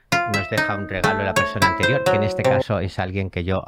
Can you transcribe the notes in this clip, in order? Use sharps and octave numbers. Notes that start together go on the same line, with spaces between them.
F4
E5
D#4
A3
C#5
E4
C5
F#3
C3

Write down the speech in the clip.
nos deja un regalo la persona anterior, que en este caso es alguien que yo